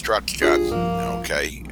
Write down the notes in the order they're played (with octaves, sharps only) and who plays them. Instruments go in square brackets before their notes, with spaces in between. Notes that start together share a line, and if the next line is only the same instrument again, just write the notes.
[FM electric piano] D4 F4 G4 [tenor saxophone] G#4
[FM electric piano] G2 F3 [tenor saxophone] A#3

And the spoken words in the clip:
trucks, John. Okay.